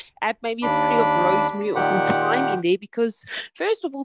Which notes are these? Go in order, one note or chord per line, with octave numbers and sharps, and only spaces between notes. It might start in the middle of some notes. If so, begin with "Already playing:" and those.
D#2 D4 B5 D6
A#2 D#3 G4 F#5